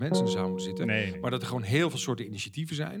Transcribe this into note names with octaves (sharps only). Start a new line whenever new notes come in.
F#3 A#4